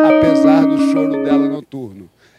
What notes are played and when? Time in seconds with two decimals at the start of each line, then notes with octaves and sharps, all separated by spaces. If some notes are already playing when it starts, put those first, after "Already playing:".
Already playing: D#4
0.10 C#5
0.27 C#4
0.44 C#4
0.62 C#4
0.79 C#4
0.96 C#5
1.14 G#4
1.31 C#4